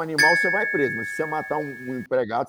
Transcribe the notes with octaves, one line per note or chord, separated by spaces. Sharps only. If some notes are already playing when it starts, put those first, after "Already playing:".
G#6 A6 C#7